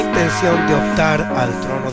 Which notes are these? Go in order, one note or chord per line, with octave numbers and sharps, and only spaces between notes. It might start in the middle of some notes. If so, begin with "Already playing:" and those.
Already playing: G#2 G#3 D#4 F#4
G#2
G#3 D#4 F#4
G#2
F#3 C#4 F#4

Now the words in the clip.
intención de optar al trono